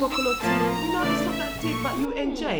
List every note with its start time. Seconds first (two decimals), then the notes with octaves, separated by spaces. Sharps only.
0.10 E6
0.41 A2 F3 A#3 A5
0.71 A#5
1.01 C#3 E3 A3 D5
1.30 E5
1.60 A#2 F3 A3 C#6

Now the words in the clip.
buckle or two. You know, it's not that deep, but you enjoy.